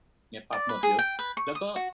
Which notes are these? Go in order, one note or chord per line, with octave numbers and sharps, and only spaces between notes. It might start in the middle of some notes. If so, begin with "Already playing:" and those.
D5
B4
G#4
G5
B4
C#6
D#6
F#4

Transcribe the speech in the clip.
เนี่ยปรับหมดเดี๋ยวแล้วก็